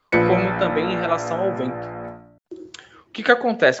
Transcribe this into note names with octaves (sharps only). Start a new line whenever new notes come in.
A#1 F3 B4 C#7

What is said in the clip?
como também em relação ao vento. O que, que acontece?